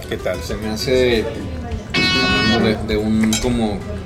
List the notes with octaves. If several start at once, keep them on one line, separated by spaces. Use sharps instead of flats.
B1 E2 G#2 F#4
E2 C3
C2 F2
F1 A#2 G3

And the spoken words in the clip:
¿Qué tal? Se me hace, hablando de, de un como